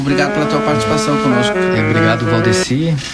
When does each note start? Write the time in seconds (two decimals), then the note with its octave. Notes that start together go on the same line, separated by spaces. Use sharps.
0.09 F#3
0.26 G#3
0.43 A3
1.10 A3
1.32 G#3
1.54 F#3
1.76 D#3
1.93 E3
2.26 E3
2.44 F#3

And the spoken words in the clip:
Obrigado pela tua participação é. conosco. É, obrigado, Valdeci.